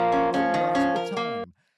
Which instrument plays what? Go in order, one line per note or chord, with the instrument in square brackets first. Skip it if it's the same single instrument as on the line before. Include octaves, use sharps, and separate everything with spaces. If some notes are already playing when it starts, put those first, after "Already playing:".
Already playing: [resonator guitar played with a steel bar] F3 [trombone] A#3
[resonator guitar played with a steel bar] C#4
[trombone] F3 [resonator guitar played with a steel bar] C#4
[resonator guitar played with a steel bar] D#3
C#4
A#4
A#3